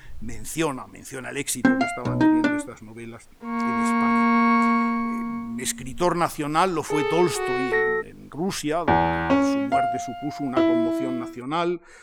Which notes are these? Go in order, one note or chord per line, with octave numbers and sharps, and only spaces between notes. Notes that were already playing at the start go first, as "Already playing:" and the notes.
C4
F5
B1
D#4
D4
A#3 C#6
G#4 A4
F#4
A4 A#6
E2
C#4
F5
E4